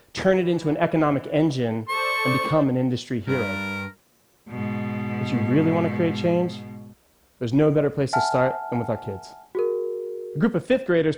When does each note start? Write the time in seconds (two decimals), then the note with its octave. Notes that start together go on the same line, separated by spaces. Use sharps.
0.33 E3
1.89 A4 C5 D5 C#6
3.27 G2 A#4
4.48 G#2 B2
8.13 E5 F#5 G#5 A5 F6
9.55 F#4 G#4 A#4